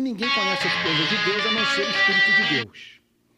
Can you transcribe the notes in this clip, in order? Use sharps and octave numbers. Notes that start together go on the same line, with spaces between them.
C#4
F2
D3
G#3
D5
C#4
D5
G4
G4
A#3